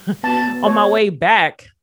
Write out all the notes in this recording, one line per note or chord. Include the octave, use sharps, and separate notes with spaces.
B3 F#4 A5
C#5